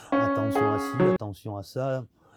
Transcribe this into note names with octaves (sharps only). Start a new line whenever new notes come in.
C#4
G#4
F#3